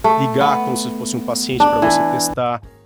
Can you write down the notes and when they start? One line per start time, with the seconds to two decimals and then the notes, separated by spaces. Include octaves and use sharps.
0.04 A3
0.41 B3
1.60 D4
1.82 E3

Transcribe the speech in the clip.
ligar como se fosse um paciente para você testar.